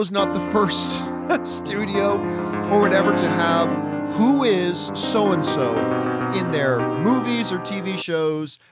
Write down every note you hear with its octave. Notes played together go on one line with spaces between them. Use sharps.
F2 D4 F4
F3
F2
F2 D4
F3
C4
F3
C4
F3 D4
F3
F3
F2
D3
F2
G#2 D4 F4
G#2
F3
G#2
G#2
F3
F3 C4 D#4
F3
D4
G#2
G#2 D4
F3
C4
G#2
D#3 D4
D#3
D4
D#3
D#3 D4
D#3
D#3
G2
D#3
G2
G2 C4 D#4
D#3
D4 F4
G2
B2 D#4 G4
B2 D#4 G4
B2 C4 D#4
B2
B2
B2
B2
B2
B2
B2 D#4 G4
B2
B2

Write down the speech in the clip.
is not the first studio or whatever to have who is so and so in their movies or TV shows.